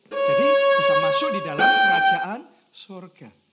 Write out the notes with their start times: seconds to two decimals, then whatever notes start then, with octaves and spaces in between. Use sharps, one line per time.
0.14 C#5
1.60 G5